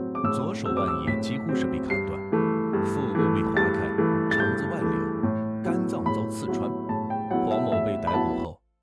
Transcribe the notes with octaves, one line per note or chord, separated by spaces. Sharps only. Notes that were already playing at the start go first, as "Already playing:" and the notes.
Already playing: A2 F#3 C4
D6
A2 E6
F#3 C4 E6
D6
E6
A2 B6
F#3 C4
G2 C7
E3 A3
G2
E3 A3
G2 A6
E3 A3
A6
G2 G6
E3 A3
A2
F#3 B3 E4
A2 B5
F#3 B3 E4
A2 A5
G5
F#3 B3 E4 F#5
E5
A2 E5
B5
F#3 B3 E4 A5